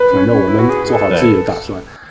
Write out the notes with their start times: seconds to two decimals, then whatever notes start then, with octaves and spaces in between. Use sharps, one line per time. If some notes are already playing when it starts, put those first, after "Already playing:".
Already playing: B4
0.11 C#4
0.31 C#4
0.48 E4
0.59 F#4
0.70 G#4
0.90 A4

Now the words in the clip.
反正我们做好自己的打算。